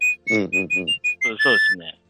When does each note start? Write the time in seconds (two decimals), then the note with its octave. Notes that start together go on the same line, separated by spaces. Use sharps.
0.01 D#7
0.27 C#7
0.53 D#7
0.71 D#7
0.88 F7
1.04 D#7
1.22 C7
1.40 A6